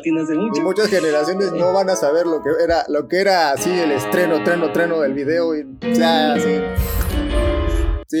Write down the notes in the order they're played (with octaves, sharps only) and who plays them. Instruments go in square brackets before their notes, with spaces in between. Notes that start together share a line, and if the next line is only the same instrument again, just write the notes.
[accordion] D#4
C#6
C6
D#5
F#4
D#5
A4
E4
G#4
E4
[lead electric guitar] G#3 D#4
[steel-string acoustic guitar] D#3 A#3 B4
F#3 A#4 D#5 F5 F#5
F2 C5
D4 E4 F#4 C#5
E4 F4 G#4 A4 D5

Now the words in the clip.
tiene hace mucho. Y muchas generaciones no van a saber lo que era, lo que era así el estreno, treno, treno del video y ya así. Sí,